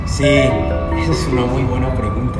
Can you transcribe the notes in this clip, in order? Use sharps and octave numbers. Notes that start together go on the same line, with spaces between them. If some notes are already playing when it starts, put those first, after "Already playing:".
D5
E5
E4 F#5
C5
E4
F#4
F#4